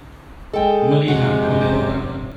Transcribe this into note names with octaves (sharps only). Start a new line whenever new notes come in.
G#3 A4 G5
F2 C3 G#3 F#4